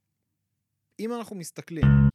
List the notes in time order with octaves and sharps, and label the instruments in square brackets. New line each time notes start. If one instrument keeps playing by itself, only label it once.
[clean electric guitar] C#2